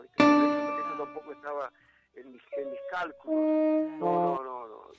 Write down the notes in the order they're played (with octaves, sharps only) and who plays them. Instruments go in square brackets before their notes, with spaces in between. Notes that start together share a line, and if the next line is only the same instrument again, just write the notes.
[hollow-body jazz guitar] D4
[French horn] C#5
D#4
F3